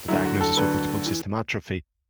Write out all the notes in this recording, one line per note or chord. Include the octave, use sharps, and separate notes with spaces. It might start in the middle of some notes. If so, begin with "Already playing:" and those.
D2 D3 F#3 E4
F#4
A4
D2 D3 F#3 B4
E3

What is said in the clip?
the diagnosis of multiple system atrophy.